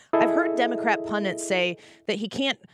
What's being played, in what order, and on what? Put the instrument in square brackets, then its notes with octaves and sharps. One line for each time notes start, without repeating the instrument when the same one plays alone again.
[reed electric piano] E4 G#4 A4 D#5 E5